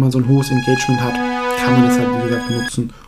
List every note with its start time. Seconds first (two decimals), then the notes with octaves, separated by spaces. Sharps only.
0.23 G#5
0.92 B3
2.17 G#6